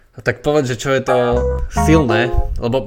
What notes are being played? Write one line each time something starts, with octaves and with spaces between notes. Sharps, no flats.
D#5 F5 G5 G#5 D6
C2 B4
D#2 G#3 F5 A#5 C#6
F4 G#4 C5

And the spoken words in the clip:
tak povedz, že čo je to silné, lebo